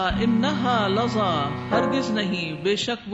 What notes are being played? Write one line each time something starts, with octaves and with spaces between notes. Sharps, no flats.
F#2 B2 G3
F3 C#4 D4